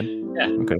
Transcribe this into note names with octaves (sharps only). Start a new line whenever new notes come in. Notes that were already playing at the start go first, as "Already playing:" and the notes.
A2
G3 C4
A2